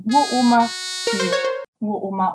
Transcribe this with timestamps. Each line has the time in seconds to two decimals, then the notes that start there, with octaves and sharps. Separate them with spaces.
0.10 G#4
0.60 F#4
1.07 A#4
1.20 C5
1.32 C#5
1.44 C5